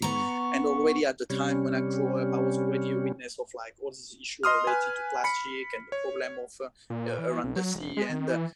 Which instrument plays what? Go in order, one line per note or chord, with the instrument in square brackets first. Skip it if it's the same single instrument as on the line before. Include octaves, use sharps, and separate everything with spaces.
[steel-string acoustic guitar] B3 A#5 [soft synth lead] C#6
[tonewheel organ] C3 G3 C#4
[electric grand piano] D#5 C6 D#6 F6
B4 G#5
B5 B6 C#7
C#5
[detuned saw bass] A#2
E3
B1
F#3
F1
G#3
D#3
E3